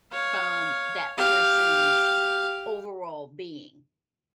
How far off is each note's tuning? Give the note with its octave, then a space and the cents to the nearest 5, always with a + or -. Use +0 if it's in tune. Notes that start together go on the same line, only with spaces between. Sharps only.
C#5 +0 F5 +5
G4 +0 F5 +0